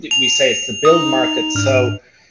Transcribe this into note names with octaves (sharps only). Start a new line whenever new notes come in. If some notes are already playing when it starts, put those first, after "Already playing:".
F7
D#4 D#6
G#2 D4 F6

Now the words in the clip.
we say it's the build market so